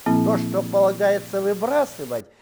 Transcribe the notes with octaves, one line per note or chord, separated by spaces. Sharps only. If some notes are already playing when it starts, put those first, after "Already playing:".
A#2 F3 A#3 C4 E4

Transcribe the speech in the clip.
То, что полагается выбрасывать,